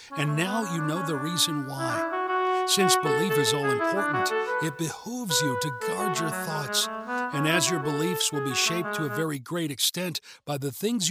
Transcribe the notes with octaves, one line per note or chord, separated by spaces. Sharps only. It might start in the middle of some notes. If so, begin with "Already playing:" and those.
C#4
A3
B3
C#4
D4
C#4
D4
E4
D4
E4
F#4
F#4
F#4
A4
A4
A4
G#4
E4
D4
F#4
A4
B4
B4
A4
F#4
A3
F#3
G#3
G#3
A3
B3
C#4
E4
F#4
A4
G#4
F#4
A3
G#3
G#3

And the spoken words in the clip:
and now you know the reason why. Since belief is all important, it behooves you to guard your thoughts, and as your beliefs will be shaped to a very great extent by the things